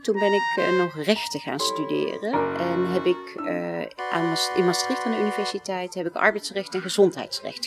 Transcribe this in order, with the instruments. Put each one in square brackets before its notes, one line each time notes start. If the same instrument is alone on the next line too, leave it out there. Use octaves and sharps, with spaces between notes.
[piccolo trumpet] A#5
C5
[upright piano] A#5
[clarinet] E4 [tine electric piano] G4 A4 C#5 [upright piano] C6
[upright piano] F#1 [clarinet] F#4 [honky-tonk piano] A#4 [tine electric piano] G#5 D6
[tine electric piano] D4 E4 [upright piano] E6
[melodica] F#4 B4 D5 C6